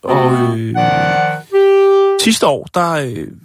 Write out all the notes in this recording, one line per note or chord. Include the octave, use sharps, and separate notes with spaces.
B2 A3 B3 C4 F#4
D#3 F3 D5 F#5
G4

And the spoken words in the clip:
Og øh, sidste år, der øh,